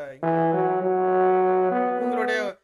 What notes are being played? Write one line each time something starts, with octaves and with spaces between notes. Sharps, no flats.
E3
F#3
F#3
B3
B3